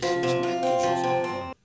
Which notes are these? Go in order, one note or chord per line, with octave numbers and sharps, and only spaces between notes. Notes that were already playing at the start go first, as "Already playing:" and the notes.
F3
C3
F4
C4
F3
C3
C4